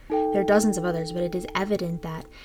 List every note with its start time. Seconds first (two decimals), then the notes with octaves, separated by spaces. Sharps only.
0.10 D#4 A4 G5